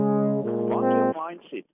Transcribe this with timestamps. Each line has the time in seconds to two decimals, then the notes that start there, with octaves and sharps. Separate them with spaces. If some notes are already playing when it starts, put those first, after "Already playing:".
Already playing: C#3 G#3
0.42 A#2 G#3
0.81 C4